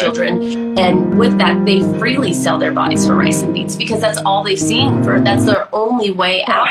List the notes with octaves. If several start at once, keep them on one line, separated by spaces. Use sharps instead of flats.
A#3
A#3
G3
D#3
F3
G3
F3
D#3
C3
D#3
G3
D#3
F3
D#3
D#3
D#3
A#2
C3
C3
A#2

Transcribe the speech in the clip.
children and with that they freely sell their bodies for rice and beans because that's all they've seen for that's their only way out.